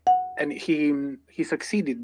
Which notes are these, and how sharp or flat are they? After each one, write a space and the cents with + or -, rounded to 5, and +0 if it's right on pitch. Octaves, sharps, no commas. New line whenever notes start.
F#5 -10